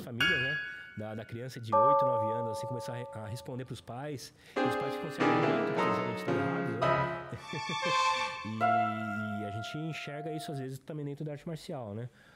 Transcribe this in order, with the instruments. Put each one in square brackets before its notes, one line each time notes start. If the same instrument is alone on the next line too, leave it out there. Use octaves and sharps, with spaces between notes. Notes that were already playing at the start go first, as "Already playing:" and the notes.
[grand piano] F6 F#6 G#6 C#7 D#7 F7
[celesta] C#5 A5 D6
[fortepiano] C4 D4 G#4 C5 G5
B2 D#3 E3 D4 G4 G#4
G#3 A#3 C4 D4 E4
F#3 D#4 A4 A#5 C6 D#6
C#3 F3
C#2 F3 D#5 E5 B5 D#6
[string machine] A5 C#6 D6
[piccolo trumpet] C5
[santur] E5 F5